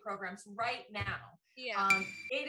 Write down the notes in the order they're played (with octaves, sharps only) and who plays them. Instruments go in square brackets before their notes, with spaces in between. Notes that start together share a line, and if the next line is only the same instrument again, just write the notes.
[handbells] D7